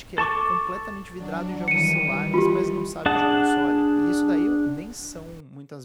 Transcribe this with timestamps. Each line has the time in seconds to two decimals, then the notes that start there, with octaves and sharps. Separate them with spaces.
0.18 A4 A5 C#6 D6
1.16 F#3 D4
1.68 D#3 E3 G3 C#7 D#7
2.34 F4 G4
3.06 D4 G#4 F#5 A5